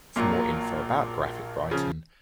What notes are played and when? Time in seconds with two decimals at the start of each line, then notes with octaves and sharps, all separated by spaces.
0.16 A#1 A#2 F#3 A#3 F4
1.71 C#3 F3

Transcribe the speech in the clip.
For more info about Graphic Brighton,